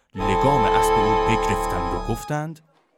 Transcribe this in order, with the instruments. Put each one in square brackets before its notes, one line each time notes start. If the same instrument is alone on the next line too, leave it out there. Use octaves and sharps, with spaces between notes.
[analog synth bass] D1 [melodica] C4 E4 [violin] A4 [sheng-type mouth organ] G#5 D#6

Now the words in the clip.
لگام اسب او بگرفتند و گفتند